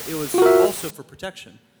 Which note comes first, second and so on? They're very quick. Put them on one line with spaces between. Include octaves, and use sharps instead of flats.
F4 F#4 A#4 E5